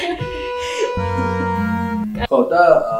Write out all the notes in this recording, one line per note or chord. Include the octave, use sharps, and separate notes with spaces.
B4
F#2 A#3 A#4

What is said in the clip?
ხო და